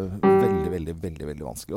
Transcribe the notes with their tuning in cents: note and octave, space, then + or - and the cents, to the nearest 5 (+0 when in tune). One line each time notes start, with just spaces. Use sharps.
G3 -25